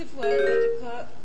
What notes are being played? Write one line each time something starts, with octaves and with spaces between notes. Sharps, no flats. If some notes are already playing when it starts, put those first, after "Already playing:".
G#4
C#5
G4
A#4